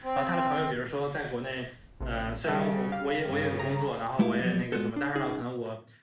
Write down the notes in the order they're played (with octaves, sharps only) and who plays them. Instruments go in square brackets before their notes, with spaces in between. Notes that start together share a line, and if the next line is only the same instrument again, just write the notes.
[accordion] C4
[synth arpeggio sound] A1 C3
[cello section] C#3 G3 [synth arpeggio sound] A4 E5
[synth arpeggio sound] G4 F5
[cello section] G2 C#3
[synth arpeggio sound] A#5
[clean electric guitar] G#3 A3 E4 G4 E5 F5
F3 F#3 B3 G4
G#3 B3 C4 F4 F#4 A4
D4
C#4 D#4 G#4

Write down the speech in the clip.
然后他的朋友比如说在国内。呃，虽然我我也我也有工作，然后我也那个什么，但是呢，可能我